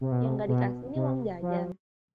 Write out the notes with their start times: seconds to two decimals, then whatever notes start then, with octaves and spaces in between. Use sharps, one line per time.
0.01 C3
0.12 B2
0.25 C3
0.48 B2
0.95 C3
1.42 F3